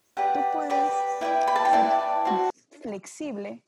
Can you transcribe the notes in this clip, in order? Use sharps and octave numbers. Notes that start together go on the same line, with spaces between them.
G4 B4 D5 F#5
G4 B4 D5
E4 B4 D5 G5
B5
A5
G5
E4 B4 D5 A5
F#4 C5